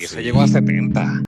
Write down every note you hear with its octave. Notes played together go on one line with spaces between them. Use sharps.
C3 F3 G#3 D4
D3 G3 B3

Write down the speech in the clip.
y eso llegó a 70.